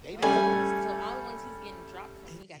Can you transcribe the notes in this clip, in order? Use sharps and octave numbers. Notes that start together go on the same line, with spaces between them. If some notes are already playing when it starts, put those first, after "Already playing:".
G3 A3 C#4 G#5